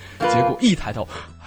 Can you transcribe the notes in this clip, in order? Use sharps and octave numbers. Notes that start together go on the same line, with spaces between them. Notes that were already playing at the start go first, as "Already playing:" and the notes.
F3 A#3 F4 B4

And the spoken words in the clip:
结果一抬头，